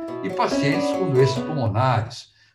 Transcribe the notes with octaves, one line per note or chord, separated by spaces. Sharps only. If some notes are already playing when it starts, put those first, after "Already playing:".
Already playing: E4
B2
F#3 C#4
E3 C#4
B3 D4
F#3
A3 E4 B4
C#3 B3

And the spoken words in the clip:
E pacientes com doenças pulmonares,